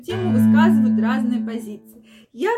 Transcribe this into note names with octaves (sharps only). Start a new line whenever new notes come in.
A2 A3